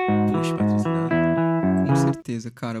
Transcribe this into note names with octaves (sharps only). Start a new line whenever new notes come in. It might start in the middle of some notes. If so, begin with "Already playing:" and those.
Already playing: F#4
G#2
E3
G#2
E3
E2 E4
E3
F#2
C#3 E3